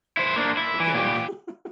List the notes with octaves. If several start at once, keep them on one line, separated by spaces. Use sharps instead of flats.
E4 C5
A#3 D4
E4
E3
A#2 G4